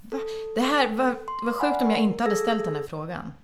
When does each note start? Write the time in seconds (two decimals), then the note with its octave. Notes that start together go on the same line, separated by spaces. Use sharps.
0.12 A4
1.28 C6
1.58 D5 F#5 G#5 B5 F6
1.84 A#4
2.26 G#4 A4 E6 G#6 A#6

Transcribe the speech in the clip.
Det här var, var sjukt om jag inte hade ställt den här frågan.